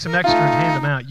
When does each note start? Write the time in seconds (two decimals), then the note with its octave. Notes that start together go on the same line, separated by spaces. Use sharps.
0.05 A#4
0.24 A3 D#4 F4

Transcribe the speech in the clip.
some extra and hand them out,